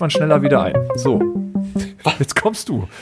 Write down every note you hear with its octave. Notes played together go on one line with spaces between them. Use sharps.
G3 C5
G3 C#5
D5
G3
C#5
B2 C#5
C5
B2
A#4
G#3
F4
G3
G3
G3